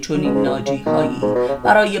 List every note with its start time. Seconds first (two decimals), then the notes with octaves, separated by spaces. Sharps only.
0.14 F#3
0.24 B2 G#3
0.35 G#2
0.45 B2
0.66 C#3
0.86 B2 D#3
1.22 G#2
1.35 B2
1.49 C#3
1.64 B2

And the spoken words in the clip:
چنین ناجی هایی برای